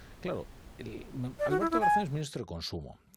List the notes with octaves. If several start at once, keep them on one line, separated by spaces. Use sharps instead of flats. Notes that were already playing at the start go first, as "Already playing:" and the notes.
D5
F#4
E4
E4
G#5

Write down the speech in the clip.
Claro, el- Alberto Garzón es ministro de Consumo.